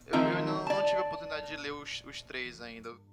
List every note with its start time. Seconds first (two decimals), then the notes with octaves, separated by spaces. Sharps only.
0.13 D#3 F3 A3 C4 D#4 A#4
0.67 D5 A5